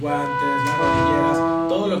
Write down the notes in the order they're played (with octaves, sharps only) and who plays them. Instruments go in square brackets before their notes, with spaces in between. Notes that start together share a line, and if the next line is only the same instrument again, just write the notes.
[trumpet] B4
[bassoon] E3